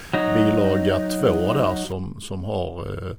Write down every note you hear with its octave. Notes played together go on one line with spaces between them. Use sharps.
F#3 D#4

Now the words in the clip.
bilaga 2 där som, som har